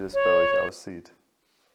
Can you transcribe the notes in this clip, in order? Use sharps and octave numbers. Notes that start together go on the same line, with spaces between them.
C#5